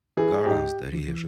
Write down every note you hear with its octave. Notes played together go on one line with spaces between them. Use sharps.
E3 G#4
G#2 G4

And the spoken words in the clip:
гораздо реже.